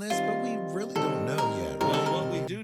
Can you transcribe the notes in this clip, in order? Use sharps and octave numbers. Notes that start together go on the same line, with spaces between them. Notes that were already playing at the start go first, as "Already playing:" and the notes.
D#3 G3 C4 F4
D#3 G3 C4 A4
A#4
D#3 G3 C4 A#4
A4
A#4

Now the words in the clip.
this, but we really don't know yet, right? Well, what I we mean, do